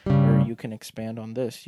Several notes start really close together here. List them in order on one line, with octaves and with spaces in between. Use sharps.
G3 C#3 G2